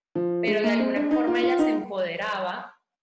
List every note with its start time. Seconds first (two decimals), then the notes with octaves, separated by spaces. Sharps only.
0.15 F3
0.47 G#3
0.64 A#3
0.79 C4
0.96 D4
1.11 D#4
1.27 F4
1.43 F4
1.59 D#4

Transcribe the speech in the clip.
pero de alguna forma ella se empoderaba